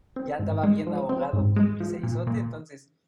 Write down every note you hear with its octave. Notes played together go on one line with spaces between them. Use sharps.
C4
G#2
G#3
F3
C4
G#2
G#3
F3
A#2
A#2